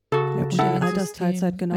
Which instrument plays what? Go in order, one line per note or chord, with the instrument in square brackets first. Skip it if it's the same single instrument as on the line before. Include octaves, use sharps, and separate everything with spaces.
[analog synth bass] C#3 [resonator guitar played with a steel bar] F#4 A4
[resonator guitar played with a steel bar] E4 A4 F#5
G#4